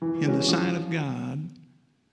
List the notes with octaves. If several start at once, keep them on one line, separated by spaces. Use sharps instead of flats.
E3
G#3 C#4 F#4
F3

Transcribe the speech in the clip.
in the sight of God